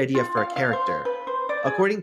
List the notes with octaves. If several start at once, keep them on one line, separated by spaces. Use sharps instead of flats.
F4
F5
F5
C5
B4
C5
D5
G#4